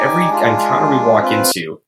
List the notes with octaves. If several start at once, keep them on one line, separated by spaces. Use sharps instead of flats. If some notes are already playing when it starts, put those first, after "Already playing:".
Already playing: D#4 G4 D5 G#5
G#3 D4 F4
C4 F4 B4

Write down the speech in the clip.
every encounter we walk into,